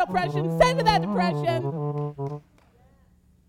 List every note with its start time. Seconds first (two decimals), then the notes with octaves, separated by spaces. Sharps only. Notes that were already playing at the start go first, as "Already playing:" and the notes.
0.07 F#3
0.22 D3
0.33 D3
0.42 E3
1.07 G#3
1.15 F#3
1.31 D3
1.46 B2
1.62 C#3
1.72 E3
1.78 D3
1.93 D3
2.19 C#3
2.29 D3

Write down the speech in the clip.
oppression, say to that depression.